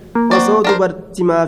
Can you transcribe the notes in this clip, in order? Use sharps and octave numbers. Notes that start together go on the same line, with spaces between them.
A#3
C4 F#4 D5
D4 A#4 C5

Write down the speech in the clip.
osoo dubartimaa